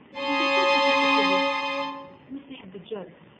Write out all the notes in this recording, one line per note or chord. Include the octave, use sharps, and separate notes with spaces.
C#4 A5 C6 D#6